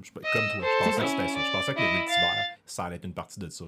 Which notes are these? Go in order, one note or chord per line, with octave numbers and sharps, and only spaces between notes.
D#5 E6
A4 C5
C#4 E4
D5
E4 D#5
F5 A6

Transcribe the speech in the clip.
Je- comme toi. Je pensais que c'était ça. Je pensais que le multivers, ça allait être une partie de ça.